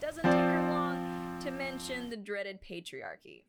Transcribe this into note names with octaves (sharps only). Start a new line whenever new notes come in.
F3 C4 D5